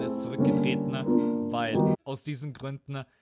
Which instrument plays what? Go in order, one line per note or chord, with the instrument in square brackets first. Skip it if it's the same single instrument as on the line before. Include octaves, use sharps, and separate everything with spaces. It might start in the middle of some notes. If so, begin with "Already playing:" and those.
Already playing: [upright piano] A3 C4 E4 G#4
D3 G3 A#3 C#4 E4
A#3 D4 F4 A#4
D#3 G3 B3 D#4 F#4